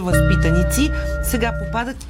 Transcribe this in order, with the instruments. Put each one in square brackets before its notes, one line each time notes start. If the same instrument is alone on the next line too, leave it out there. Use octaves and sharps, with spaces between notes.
[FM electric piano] B1 D#3 D5 F6 A#6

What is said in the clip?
възпитаници сега попадат